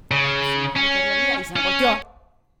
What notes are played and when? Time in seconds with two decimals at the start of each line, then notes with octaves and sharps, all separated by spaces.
0.11 C#3
0.76 C#4
1.56 C#4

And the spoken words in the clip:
se me va a voltear la vida. Y se me volteó.